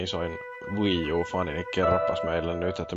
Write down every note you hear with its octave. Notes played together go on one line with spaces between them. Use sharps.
B4
D5 E5 E6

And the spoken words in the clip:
isoin Wii U-fani, niin kerropas meille nyt, että